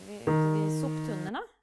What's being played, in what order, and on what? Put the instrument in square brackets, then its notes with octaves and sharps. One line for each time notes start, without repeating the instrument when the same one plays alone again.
[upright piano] D#3